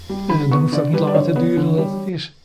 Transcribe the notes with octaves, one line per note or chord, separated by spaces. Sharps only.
G3
D3 B5
B3 C#6
D3 D5
G3 B4
D5
D3 C#5
B3
D3
G3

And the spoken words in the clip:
dan hoeft het ook niet langer te duren dan dat het is.